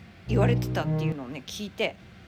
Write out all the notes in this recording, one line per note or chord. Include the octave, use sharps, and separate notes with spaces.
B1
D#3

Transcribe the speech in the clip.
言われてたっていうのをね聞いて